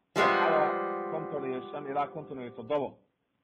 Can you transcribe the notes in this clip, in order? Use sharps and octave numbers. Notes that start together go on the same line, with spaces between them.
F3 G3 G#3 B3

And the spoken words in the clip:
safxada konton iyo shan ilaa konton iyo toddobo.